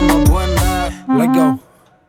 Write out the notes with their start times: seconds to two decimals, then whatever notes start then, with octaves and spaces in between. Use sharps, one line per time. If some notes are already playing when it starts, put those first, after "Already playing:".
Already playing: D4
1.09 C4
1.18 A#3
1.28 C4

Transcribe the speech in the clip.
más buena. Let's go.